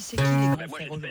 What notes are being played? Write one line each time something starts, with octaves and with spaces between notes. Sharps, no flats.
C#3